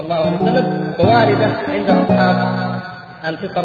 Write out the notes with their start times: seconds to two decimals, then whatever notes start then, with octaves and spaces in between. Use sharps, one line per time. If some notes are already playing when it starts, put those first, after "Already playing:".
0.24 F3
0.40 D#3 F#3 F#4 A4
1.03 A#2 D3 A#3 C4 F4
1.67 D4
1.87 F#3 A3 B3 C#4 D#4 C#5
2.08 B2 F#3 A#4 D#5 G#5